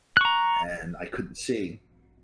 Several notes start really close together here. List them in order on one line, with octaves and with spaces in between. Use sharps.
F#6 C#6 A#5